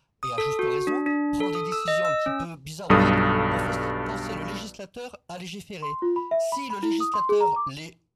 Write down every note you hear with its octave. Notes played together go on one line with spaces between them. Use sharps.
D#6
A4
F#4
D4
D4
A4
D#6
E6
D#5
E6
C#4
B1 G2 A4 D#6
C6
F4
B5
E5
B5
B5
E4
D#6
C6
G#4
A#5
D6